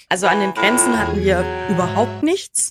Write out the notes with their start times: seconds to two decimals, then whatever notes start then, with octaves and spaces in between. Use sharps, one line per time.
0.23 E3
0.57 A2 F4
0.93 E2 G#4 G#6
1.41 F#3 G5
1.75 G#2 E5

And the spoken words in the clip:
Also an den Grenzen hatten wir überhaupt nichts.